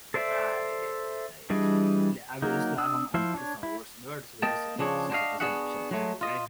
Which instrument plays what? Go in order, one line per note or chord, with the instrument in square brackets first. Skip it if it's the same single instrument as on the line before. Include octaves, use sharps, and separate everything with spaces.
[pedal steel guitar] A4 C5 D5 E5
E3 G3 D4 G#4 D#5
F#3 A#3 D#4
D4 D5 D#6 E6
F3 E4 F4 C5
D4 C#5
E4
[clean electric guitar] A#3 D#5 G5 A5
C#3 F3 D4 G#4 C#5
D4 F#4 C5 D#5 F5
B3 D4 F#4 G#4 E5 F#5
F#3 G#3 A3
F4 D#5